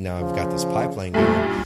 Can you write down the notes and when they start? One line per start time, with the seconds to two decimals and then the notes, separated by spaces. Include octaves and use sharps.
0.18 C#3 F3
1.14 B1 G2 A#2 A3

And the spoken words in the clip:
Now I've got this pipeline going.